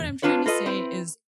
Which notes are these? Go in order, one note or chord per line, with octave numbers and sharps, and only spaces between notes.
G#2 G#3 D4 F4 B4 C#5
F4 A4 B4 D#5
C4 E4 B4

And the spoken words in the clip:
Right. I'm trying to say is